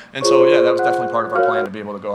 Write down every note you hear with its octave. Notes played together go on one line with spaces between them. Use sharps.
F4 G#4 C5 C#5 C#6
C5 C6
F#5 F#6
F#4 A#4 C#5 F5 F6